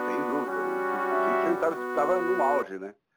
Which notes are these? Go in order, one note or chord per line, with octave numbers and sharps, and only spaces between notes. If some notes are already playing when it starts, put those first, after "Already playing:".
Already playing: B3 D4 F#4
G3 C#4 F#4
E5
B3 F#4